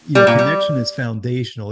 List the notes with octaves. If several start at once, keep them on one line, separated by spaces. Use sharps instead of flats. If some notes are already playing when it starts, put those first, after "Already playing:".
G3
A#2
G3